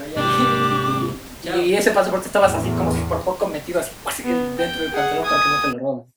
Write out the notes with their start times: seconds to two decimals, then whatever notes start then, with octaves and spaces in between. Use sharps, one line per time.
0.17 G#2 C3 D4 G4 D6
2.42 E2 A2
4.24 B3
4.59 G5
4.93 G#4 F#5
5.24 G#5 D#6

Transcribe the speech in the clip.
vaya bien y chao. Y ese pasaporte estabas así como que por poco metido así dentro del pantalón para que no te lo roben.